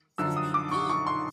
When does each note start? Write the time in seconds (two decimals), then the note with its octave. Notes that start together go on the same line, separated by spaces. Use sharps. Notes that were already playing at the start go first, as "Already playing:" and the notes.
0.18 F#2 D3 F3 E6
0.36 D#6
0.54 D6
0.71 C#6
0.90 C#6
1.07 C6